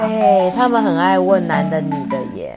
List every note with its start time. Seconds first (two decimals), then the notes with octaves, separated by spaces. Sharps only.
0.02 F#3 E5
0.21 F#5
0.27 F#3
0.40 A5
0.53 C#4
0.59 B5
0.77 C#4 A5
1.03 C#4
1.29 A3
1.53 F#3 G#5
1.79 C#4
1.92 A5
2.04 A3
2.10 B5